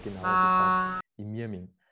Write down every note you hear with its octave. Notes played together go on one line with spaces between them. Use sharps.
F#3